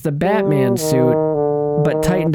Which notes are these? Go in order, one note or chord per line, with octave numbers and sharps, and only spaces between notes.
G3
D#3
D3
D#3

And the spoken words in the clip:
the Batman suit, but tightened